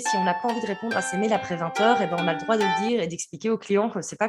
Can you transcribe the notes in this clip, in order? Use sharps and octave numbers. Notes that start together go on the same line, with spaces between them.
F#4 A5
A4 A#5
C4 G5
C4
G4 A#4
D4
G4 A4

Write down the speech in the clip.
Si on n'a pas envie de répondre à ses mails après 20 heures, et ben, on a le droit de le dire et d'expliquer aux clients que ce n'est pas